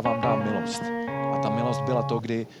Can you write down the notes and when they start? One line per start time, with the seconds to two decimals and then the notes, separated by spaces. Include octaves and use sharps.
0.06 C#4
0.23 C#3 C#4
0.41 A#3
0.74 A#3
1.08 C#3 C#4